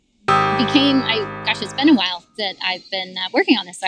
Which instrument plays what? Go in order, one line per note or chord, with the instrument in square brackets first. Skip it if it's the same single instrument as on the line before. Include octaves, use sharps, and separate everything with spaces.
[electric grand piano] G#1 G4 D#6 E6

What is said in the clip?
became I gosh, it's been a while that I've been uh, working on this, so